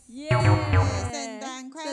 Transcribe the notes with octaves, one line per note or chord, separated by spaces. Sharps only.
B2
G#2
F#2